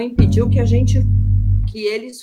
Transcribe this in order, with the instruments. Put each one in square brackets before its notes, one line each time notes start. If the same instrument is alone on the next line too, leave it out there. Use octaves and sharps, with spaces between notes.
[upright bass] F#1 G2